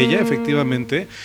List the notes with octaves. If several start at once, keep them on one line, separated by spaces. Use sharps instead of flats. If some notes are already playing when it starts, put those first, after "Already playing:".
Already playing: A#3